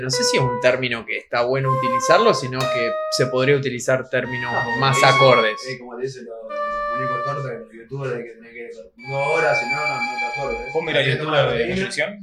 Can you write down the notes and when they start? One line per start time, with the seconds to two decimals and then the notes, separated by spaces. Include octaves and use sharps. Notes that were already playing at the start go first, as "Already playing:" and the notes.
0.13 B4
1.64 C5 C6
2.60 D#5
4.27 A#5
4.92 C#6
6.50 D5
9.05 G#5 D7